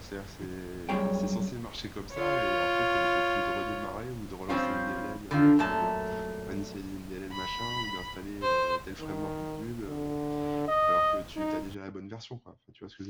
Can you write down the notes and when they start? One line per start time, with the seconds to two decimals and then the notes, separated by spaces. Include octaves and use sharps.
0.89 F#2 G3 B3 G#4 C#5 G5
2.14 F4 C#5
4.49 F3 G3 C4 C#4 F4
5.31 D3 D#3 F4
5.59 F#2 A#2 A3 A5 A#5
7.32 B5
8.42 C5
9.00 D#3
9.88 D3
10.68 D#5
11.36 D#4